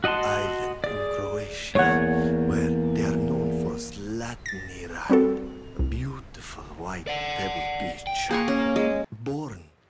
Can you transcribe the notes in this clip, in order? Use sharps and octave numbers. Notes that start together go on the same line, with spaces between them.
F#4 D#5 F#5 A5 C6
G#4 D5
E2 G#2 A#3 C#5 F#5
A6 A#6
G3 C4 F#4 A4
C2
D5 F#5
G5
A#3 G#4 C6 C#6
C#4
G#3